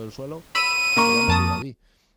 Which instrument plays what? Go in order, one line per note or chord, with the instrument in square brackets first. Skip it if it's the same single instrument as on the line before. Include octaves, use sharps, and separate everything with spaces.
[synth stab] B5 E6 [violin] D#7
[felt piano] A#3 A#5 C#6
[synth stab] F2 A5 D#6